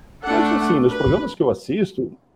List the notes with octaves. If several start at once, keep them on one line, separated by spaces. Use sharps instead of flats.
A3 D4 A4 F#5
B4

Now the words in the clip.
Mas, assim, nos programas que eu assisto,